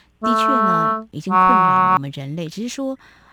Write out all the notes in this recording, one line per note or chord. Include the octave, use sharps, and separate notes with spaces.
A3
F#3